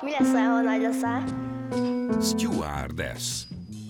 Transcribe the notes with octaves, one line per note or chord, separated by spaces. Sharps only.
C4
B3
A3